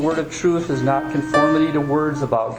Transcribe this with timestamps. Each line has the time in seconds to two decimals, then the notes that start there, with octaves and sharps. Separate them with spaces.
0.70 D#4
1.34 D5
2.15 D4